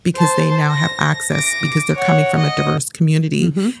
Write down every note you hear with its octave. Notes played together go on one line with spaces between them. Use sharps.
C5 A5
A#6
D6 A#6
C#5 F#5
D#5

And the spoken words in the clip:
because they now have access because they're coming from a diverse community mm-hmm.